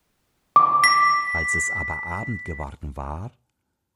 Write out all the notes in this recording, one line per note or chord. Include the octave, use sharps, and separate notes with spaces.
D6
B6